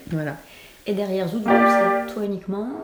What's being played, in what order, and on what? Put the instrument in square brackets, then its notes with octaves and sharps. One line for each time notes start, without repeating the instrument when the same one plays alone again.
[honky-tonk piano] A#3 G4 D5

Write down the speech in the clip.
Voilà. Et derrière Zou, du coup, c'est toi uniquement